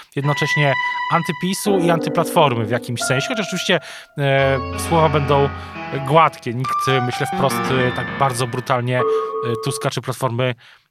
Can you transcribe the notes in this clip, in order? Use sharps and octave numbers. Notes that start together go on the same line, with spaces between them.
B5
B3 C4 D4 G#4 A#4
E5 F5 F6
F2 C#5
G#3 F#4
E3
D6
F#5
G5
F#3
A#2
F2
A6
G#1
A4 C#6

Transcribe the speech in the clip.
jednocześnie antypisu i antyplatformy w jakimś sensie, chociaż oczywiście e, słowa będą gładkie. Nikt, myślę, wprost e, tak bardzo brutalnie e, Tuska czy Platformy